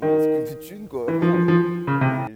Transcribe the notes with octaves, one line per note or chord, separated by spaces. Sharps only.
D#3
E3
F3
F3
F3
C#3
C3